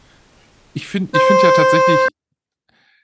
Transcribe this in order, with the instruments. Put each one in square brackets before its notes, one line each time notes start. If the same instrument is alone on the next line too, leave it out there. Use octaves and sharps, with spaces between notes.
[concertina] C5